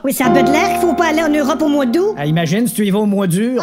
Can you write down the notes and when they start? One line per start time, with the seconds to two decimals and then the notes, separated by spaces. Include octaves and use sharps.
0.24 D#2 F4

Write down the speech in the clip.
Oui, ça a peu de l'air qu'il faut pas aller en Europe au mois d'août. Ah, imagine si tu y vas au mois dur.